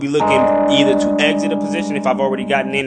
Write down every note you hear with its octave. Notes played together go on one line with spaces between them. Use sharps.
G2 G#3 A#5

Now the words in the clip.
be looking either to exit a position if I've already gotten in